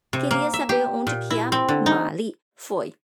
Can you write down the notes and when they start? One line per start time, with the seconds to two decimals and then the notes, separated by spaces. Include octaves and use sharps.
0.13 C3
0.31 A#3
0.54 E5
0.69 G4
1.07 A#2
1.30 E4
1.52 C4
1.69 D3
1.86 D#4